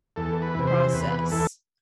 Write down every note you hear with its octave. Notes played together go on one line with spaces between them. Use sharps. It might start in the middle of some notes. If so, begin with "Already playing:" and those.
E2 A4
B4
C3 E3
C5
E2 B4
E3 A4